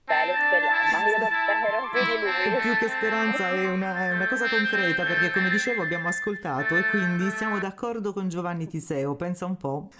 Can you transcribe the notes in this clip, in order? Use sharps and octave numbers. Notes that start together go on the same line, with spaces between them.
C4 A5
D4
E4
E4
C6
D6
E4
C6
C4 A5
A3
C4 A5
A5
D6
E6
D6
C6
G6
A6
A3 G6
C4
C4
A3
C4 A6
A6
C7
A6
A3 A6
G6
A3 E6